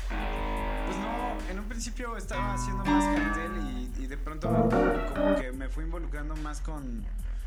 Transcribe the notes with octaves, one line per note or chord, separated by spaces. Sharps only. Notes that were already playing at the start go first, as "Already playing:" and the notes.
G#2 D#3
B2
G3 D4 A#5
G#2
A#2 E3 A3 A#3
F#3 A#3 C4 D4 F#4 A#4
E5
G3 C#4 D4 D#5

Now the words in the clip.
Pues no, en un principio estaba haciendo más cartel y, y de pronto como que me fui involucrando más con,